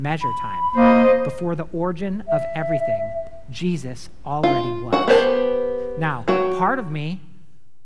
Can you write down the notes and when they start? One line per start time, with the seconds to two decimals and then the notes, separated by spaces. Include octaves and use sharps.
0.22 B5
0.76 A#3 C5 D#5
2.28 E5
4.43 F4
4.93 F#4 F#5
5.08 B3 G4 A#4 C5 A5
6.28 F#3 F#4 G5